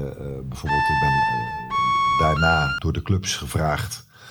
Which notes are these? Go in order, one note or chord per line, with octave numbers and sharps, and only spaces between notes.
A5
C#6
F6